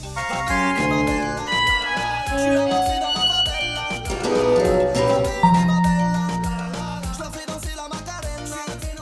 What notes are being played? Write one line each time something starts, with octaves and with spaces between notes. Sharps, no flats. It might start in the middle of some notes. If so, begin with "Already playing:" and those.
F5 A#5 C#6
F#2 G#5 C6
D2
B5
G#5
C#4
F#5
F#6
G5
F2 G3
E2 G2 B3 D#4 G#4 D5
F3 F#3
A#3 C4 C#4 F#4 G4 B4
F3 A#5